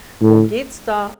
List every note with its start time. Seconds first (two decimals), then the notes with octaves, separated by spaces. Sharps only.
0.22 A2